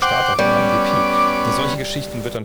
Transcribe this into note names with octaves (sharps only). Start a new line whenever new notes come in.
C5 F#5 G5 D6
G3 B3 C#4